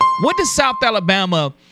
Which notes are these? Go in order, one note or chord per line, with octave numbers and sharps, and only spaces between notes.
C6